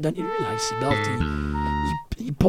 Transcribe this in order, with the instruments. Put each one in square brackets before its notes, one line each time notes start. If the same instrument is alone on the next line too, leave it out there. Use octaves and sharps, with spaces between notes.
[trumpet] A4
[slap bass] G#2
D2
[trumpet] A#5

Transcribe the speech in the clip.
donnez-lui l'IC Belt. Il, il,